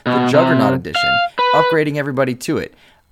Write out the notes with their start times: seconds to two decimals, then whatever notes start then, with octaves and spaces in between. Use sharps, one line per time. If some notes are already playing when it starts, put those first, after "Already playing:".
0.06 B2
0.34 C3
0.96 F5
1.39 B4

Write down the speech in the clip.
the Juggernaut Edition, upgrading everybody to it.